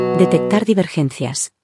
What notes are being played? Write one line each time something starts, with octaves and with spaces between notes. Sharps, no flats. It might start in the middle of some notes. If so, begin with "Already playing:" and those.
Already playing: B2 F#3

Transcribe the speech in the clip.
Detectar divergencias.